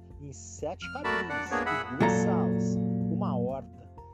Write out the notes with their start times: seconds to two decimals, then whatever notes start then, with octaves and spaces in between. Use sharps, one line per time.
0.82 F6
1.04 A3 F#4 A#4 D5 A5 B5
1.29 D4 D5 F#5
1.51 A#3 B3 D4 G#4 C#5
1.66 G#4 E5 F#5 B5
2.00 A#2 F#3 A4 A#5